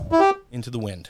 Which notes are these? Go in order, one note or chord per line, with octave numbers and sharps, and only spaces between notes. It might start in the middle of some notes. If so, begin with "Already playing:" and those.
E4
G4